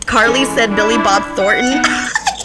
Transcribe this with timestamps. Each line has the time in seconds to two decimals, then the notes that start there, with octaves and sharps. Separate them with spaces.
0.23 E3 G#3 C#4 A4 G#5
0.68 D4 E4
1.39 F#5
1.71 B3 D4 D#4